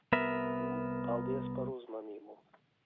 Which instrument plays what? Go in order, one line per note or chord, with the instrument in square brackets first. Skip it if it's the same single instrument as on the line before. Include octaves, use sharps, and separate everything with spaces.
[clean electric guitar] C2 B3 A#4 E5